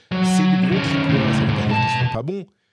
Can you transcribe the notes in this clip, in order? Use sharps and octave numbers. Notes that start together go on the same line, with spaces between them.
F#3
D#3 C#4
C#2 A2
G#2
B2 A5